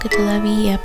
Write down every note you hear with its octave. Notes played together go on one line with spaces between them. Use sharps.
E4 G#4 D6 B6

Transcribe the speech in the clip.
que todavía